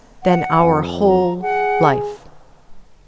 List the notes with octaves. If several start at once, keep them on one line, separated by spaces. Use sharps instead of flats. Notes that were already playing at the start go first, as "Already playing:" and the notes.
F#5
F2
A#5
G#4 F#5